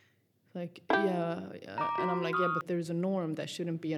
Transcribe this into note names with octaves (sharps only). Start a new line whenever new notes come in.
E4 G4
A#5 D6
F#4
C#6 D#6 F6